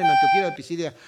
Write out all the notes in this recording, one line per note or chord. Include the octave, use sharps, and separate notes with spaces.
G5